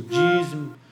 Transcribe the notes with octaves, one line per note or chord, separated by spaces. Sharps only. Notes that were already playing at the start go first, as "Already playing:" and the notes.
F4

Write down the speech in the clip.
dízimo,